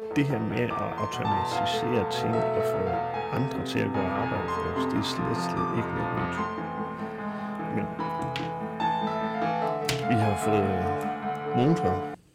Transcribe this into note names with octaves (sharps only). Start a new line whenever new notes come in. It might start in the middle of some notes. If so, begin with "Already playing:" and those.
Already playing: A3
E2
E2
E2
E2 D6
E2
C6
B2
A5
E2
E2 F5
A3
A3
B2
A3 E5
A3
E5
E2
F5
E2
A3 G#5
C3
C3
C3
F2 G#5
F2
G#5
F2
C6
A3
C3 C6
C3
F3
F3
C3 D6
F2
F3
F2
A2 C6
E3
A2
A2
G#3
G#3
E3
A2
E3 B5
E3
E3
A2
E3 A5
A2
E5
A2
F5
E3
D3 E5
A3 E5
D2 F5
D2 G#5
D3 E5
D2
D3
D2
D2
D3
D3
D3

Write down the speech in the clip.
det her med at automatisere ting og få andre til at gøre arbejde for os, det er slet, slet ikke noget nyt. Men vi har fået motor